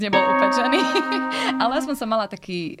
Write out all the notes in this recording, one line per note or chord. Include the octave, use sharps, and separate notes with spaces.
C4 D#4 C#5 A#5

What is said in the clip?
nebol upečený. Ale som mala taký,